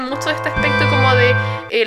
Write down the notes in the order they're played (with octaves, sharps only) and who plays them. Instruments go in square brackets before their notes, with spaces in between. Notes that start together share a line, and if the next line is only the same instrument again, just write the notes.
[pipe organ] A2 C5
[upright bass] G#2 [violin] B4 D6 [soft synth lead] G6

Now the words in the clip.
mucho de este aspecto como de eh,